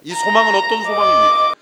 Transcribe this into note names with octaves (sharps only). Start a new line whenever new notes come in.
A#5
D#5 D6